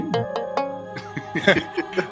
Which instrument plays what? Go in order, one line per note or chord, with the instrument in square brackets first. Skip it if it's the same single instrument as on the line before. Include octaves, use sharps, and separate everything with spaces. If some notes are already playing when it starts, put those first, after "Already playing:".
[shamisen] A#3 [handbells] C5
[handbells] D5
C#5
[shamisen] A#3
[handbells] C5
[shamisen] C#4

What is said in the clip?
em mim.